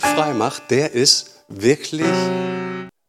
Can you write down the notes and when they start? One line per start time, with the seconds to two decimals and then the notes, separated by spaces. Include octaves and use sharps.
0.03 D4 G#5
2.01 C3 F#3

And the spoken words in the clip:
frei macht, der ist wirklich